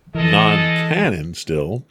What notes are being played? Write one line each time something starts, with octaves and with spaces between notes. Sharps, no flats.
E3 G#3 A4 D#5